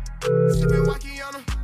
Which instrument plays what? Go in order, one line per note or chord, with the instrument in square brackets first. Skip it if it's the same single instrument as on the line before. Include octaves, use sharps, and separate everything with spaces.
[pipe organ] C3 E3 A4 B4
G#4 A#4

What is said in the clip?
Sipping Wakiana.